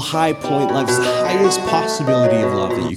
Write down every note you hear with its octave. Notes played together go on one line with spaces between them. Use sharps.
D5
G3
B2
B2
D#5
D3
F#4
A3
D#5
F#3
B2
A#2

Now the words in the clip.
high point love. It's the highest possibility of love that you